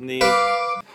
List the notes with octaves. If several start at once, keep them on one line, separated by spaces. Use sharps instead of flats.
B4 F5 D6